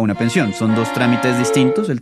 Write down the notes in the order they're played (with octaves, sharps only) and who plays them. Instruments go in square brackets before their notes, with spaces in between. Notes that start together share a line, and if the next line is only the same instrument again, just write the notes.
[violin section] A#3 F4 F5
[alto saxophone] C#4 [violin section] D4 F4 A#5
[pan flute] A4